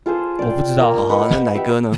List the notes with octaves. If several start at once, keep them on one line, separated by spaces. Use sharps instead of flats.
F4 G#4 A4 C5
D5 G5
A#3
B4 D#5 F#5
G4 E5